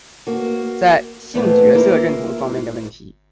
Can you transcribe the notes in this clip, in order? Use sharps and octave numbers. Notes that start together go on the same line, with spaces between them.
A#3 F#4
A#2 E3 G#3 A3 B3 C4
A#3 E4 F4 G#4
G#2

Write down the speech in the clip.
在性角色认同方面的问题，